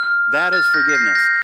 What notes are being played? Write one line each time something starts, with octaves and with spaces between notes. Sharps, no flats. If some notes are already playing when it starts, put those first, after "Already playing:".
Already playing: F6
F6 A6
G6 A#6
C7
G6 A#6
G6 A#6